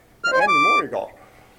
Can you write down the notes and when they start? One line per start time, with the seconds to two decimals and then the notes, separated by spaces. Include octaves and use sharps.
0.24 F6
0.32 C5
0.40 G#5
0.48 D6